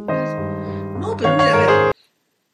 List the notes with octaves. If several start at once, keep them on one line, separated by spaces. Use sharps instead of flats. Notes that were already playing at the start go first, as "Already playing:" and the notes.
Already playing: G#3
D#3 C5 D#5
G2
G2
G2
D#3 C#5 F5
C#5 F5
G#2 A#4 C#5
G#4 C5